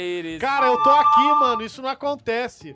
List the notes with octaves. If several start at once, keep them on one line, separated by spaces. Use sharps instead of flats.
A5 D6